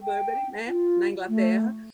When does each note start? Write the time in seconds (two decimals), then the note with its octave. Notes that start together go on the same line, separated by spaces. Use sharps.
0.02 G5
0.67 F4
1.28 A3